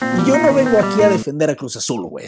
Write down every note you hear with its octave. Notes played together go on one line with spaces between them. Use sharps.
A#2 C4
B2
A#2 G3
D#4
D#3
C4
G3
A2 D#4